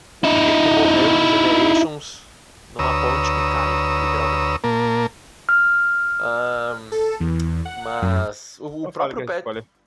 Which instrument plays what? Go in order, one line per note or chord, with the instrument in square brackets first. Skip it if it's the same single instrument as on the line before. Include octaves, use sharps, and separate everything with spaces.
[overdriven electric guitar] D#4 E4
[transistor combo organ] D2 B4 C#5 A#5 D#6 E6
A#2 A#3 A#4 A5
[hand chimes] F6
[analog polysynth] A4
E2
F#5
F#2